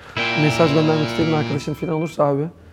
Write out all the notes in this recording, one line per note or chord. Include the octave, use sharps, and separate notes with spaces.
A#2 E4 G5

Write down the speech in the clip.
Mesaj göndermek istediğin arkadaşın falan olursa abi